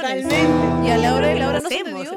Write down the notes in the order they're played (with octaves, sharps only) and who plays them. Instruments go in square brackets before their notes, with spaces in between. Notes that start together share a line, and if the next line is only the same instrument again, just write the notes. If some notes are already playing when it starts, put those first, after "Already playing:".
[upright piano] E4
[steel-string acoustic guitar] E2 C3 E3 [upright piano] D#4
[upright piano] E4
A4
B4
B4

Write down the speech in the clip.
Totalmente. Y a la hora de la lo hora de hacemos, Dios.